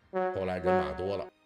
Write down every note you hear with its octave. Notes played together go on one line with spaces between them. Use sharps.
F#3
F#3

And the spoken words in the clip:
后来人马多了，